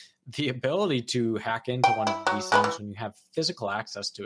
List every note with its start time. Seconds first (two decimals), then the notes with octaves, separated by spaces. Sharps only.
1.84 G5
2.07 E4
2.27 F#3
2.52 G#3 B3 B5
2.64 E3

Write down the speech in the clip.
the ability to hack into one of these things when you have physical access to